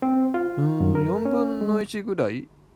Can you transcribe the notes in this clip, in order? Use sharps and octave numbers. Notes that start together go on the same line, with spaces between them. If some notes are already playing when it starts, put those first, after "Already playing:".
C4
F4
F#2
A#4
C#4
G#3